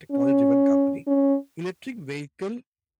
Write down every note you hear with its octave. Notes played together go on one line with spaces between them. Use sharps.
C#4
C#4